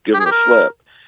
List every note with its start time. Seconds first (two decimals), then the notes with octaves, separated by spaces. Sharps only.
0.14 G4
0.20 G#4
0.26 G4
0.31 A#4